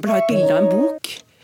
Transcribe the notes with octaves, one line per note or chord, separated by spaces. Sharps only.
E5 C#6
D#3 C#5
D#4
D#4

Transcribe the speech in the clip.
har et bilde av en bok